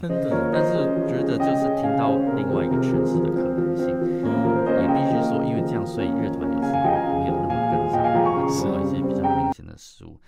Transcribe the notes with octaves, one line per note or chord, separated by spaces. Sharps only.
C#3 C5 D#5
F3 A#3 A#4 C#5
F3 C5 D#5
G#3 C#4
F3
G#3 C#4
C#3 D#5 G5
G#3 C#4
C#3 F5 G#5
G#3 C#4 C5
C3 A#4
F3 G#3 C4
C3 A#4
F3 G#3 C4
F3
C4
F3
C4
F3
A#3 C#4
F3 A#4
C5
A#3 C#4 C5 D#5
C#5 F5
C#3 D#5 G5
F3 A#3
C#3
F3 A#3
F3
A#3 C#4
F3
A#3 C#4
C#3 F5 G#5
F5 G#5
F3 G#3 D#5 G5
A#5
F5 G#5
C#3
F3 G#3
A#2 F5 G#5
F3 G#3
A#2 D#5 G5
F5 G#5
F3 G#3 G5 A#5
A#5 C#6
C#3
G3 C4
C#3
G3 C4
C#3 G5 A#5